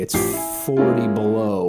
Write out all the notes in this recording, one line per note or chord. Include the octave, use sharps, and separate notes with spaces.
A1 F3 G4 D6 C7
E4 G#5
G#3 A#3 C#4 E4 F4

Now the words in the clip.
It's 40 below.